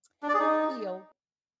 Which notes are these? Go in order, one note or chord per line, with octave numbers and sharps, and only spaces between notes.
D4
D5
G#4
D#4